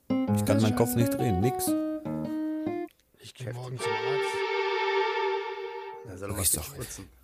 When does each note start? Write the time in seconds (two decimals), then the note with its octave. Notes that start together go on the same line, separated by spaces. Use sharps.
0.10 C4
0.27 G#2
0.48 C#4
0.62 B3
1.00 C#4
1.19 F#4
1.42 F#4
1.67 D#4
2.05 D#2
2.25 D#4
2.66 F4
3.78 G4 A4 A#4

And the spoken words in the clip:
Ich kann meinen Kopf nicht drehen, nix. Ich gehe morgen zum Arzt. Da soll er was doch-.